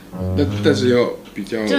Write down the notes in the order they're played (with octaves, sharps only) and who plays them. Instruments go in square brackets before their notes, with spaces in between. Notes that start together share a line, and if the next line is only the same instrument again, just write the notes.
[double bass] F#2
G#2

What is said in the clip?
那但是要比较